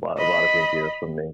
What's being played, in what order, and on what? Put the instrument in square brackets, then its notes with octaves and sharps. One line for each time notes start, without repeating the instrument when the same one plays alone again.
[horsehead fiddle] D#5 B5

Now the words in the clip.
varsinkin jos on niin